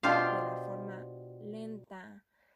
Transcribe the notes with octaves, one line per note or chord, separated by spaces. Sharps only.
B2 D4 F4 G4 C5 F5